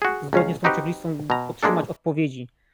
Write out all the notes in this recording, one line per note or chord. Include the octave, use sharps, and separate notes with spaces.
F#4 G#4
C#2 C#4 F5
C4 D#4 F#4 G4 B4
B2 A#5
G#3 A#3 D4 A4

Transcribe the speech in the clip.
zgodnie z tą checklistą otrzymać odpowiedzi.